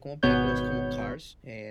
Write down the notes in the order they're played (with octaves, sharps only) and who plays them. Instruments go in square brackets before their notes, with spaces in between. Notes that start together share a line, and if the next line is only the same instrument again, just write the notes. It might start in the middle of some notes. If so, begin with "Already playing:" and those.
[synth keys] G#1 B2 B3 C#5 G6